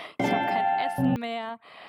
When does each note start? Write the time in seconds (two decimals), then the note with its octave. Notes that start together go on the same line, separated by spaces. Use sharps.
0.19 F5 G5 A5
0.98 C3 F#3 C4